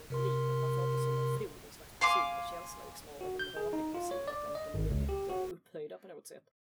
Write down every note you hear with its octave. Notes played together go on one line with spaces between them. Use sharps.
C3 A#4 C6
F5 G#5 C6 D6
F#4
G6
G#4
D#4
F4
C#5
D5
D#5
G#1
C#2
G4
F#4